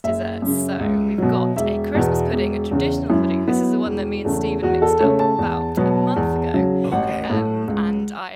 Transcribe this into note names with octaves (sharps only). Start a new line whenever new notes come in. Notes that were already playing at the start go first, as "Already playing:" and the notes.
F#1 E5
F#2 C#3
C#2
B2 F#3
E1 E5
E2 B2 B3
E1
E2 C#3
F#2 E4
F#3 B3
E1
E2 C#3 A3
E2 F#4
A4
C#3 A3 C#5
A5
E2
B2 F#3 B3
E2
C#3 F#3
A1 F#5
A2 A3
C#2